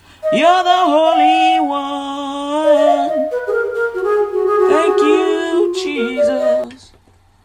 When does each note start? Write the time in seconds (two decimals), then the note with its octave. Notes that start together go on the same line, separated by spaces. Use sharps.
0.23 D#5
0.67 F5
1.06 F5
1.11 F#5
2.64 D5
2.75 D#5
2.86 F5
3.08 D#5
3.31 B4
3.47 G#4
3.53 A#4
3.75 A#4
3.95 F#4
4.04 G#4
4.33 F#4
4.47 G#4
4.59 F#4
4.72 G#4
4.86 F#4
4.98 G#4
5.11 F#4
5.52 F4
5.74 F#4
5.96 A#4
6.17 D5
6.39 D#5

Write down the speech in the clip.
You're the Holy One. Thank you, Jesus,